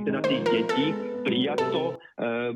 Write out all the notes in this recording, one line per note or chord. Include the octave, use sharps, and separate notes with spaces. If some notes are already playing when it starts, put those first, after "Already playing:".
Already playing: G#3
D#3
A#3 C5
F3
A#4
A#3
B3 A4
G#3
B3
B3
F#3
B3
C3 A4
C4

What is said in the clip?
teda tých detí, prijať to, e,